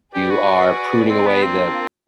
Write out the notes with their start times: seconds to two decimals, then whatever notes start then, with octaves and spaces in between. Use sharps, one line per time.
0.14 G4 G#4 B4 D5
0.30 F#4
1.10 C4
1.27 B3
1.43 A#3 C4 D4 F4